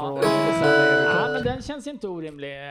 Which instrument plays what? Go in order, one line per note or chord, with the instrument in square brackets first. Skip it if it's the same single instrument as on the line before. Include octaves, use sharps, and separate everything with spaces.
[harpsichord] G#3 C#5 [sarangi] E4
[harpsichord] D3 [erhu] F#6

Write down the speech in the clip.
förra året och sen är det Ja, klart. men den känns inte orimlig.